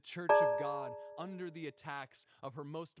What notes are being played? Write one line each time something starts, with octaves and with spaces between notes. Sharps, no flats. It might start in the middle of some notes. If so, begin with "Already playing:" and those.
G#4 D5 A5 A#5